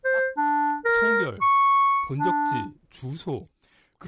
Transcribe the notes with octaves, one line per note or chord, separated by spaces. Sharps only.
C5
D4
A#4
C#6
D4